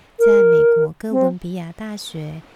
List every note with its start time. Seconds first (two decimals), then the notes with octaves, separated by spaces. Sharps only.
0.19 A#4
1.11 C4